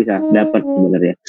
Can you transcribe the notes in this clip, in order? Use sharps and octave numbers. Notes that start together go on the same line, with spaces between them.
D#4
C#4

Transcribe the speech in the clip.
bisa dapat sebenarnya.